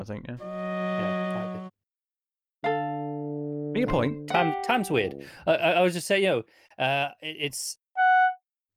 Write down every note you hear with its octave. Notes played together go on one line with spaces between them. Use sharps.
F#3 D#5
D3 A4 F5
C5
G4 F#5
C#2
F#5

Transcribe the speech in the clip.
I think. Yeah. Yeah, might be. Make a Uh, point. Time time's weird. I, I, I was just saying, you know, uh, it, it's,